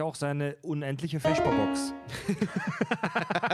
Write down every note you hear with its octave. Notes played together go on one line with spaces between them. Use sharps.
D#4
E5
F4
A#4
C#4